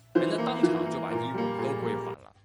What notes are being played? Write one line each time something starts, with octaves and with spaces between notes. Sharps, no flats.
E3 C5
A#3
E3
A#3
A#2 A#4
G3 A#3
A#2 G#4
G3 A#3